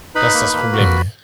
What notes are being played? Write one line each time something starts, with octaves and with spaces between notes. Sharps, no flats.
D#4 B4 B5
A#3
A#3
F#4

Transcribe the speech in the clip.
Das ist das Problem. Nee.